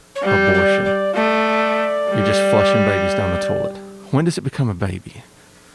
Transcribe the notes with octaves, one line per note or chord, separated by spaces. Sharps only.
C#5
G3 D5
D5
D5
A3 D5
G3